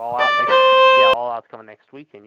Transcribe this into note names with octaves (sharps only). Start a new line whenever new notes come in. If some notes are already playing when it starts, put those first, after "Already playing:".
D5
C5